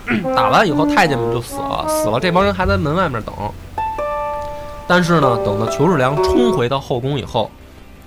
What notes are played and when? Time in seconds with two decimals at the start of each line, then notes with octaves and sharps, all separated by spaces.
0.24 C4
0.67 D4
1.04 A#2
1.51 C#4
1.81 D#4
2.18 A2
3.78 A5
3.98 D5
5.22 G3
5.67 E5
6.17 F#3